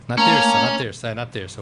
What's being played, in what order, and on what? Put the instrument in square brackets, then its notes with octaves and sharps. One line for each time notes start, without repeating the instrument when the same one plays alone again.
[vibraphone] A3 [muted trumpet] A#3 [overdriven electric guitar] C#4 [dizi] A#5